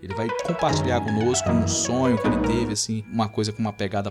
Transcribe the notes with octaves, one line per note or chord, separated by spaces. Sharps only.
A#4
B4
C#5
E5
G#5
F#2 D#3 G#3 C#4 A#5
G#5
G#5
F#5
E5
F#2 E3 A#3 E4 D#5
C#5
B4
C#5
B1 A#2 G#3 B3 D#4 B4
A#4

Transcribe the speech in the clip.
Ele vai compartilhar conosco um sonho que ele teve, assim, uma coisa com uma pegada